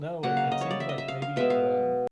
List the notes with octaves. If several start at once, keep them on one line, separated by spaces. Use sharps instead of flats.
C#3 F#3 A#3 F#5
F5
D#5
C#5
D5
E5
D#5
E5
F5
F5
B2 G#3 B3 E5
F5